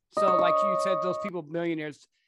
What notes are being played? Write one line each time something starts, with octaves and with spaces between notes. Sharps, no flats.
D#5
C#5
D#5